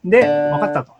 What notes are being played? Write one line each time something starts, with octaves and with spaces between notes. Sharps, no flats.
D3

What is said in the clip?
で、分かったと。